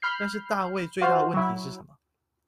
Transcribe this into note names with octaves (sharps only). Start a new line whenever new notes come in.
B5 F6 G6 C7
F4 F#4 C5 F5
F#3 E4